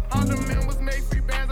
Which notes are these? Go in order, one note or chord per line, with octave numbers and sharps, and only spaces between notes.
G2 B3 C#4
F1